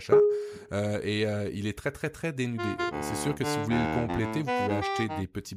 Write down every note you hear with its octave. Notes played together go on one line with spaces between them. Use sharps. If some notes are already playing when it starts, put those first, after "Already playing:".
G#4
F4
F4
D2
D3
D#2
F2
A2
B3
G#2
G4
D#3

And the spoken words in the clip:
cher et il est très très très dénudé. C'est sûr que si vous voulez le compléter, vous pouvez acheter des petits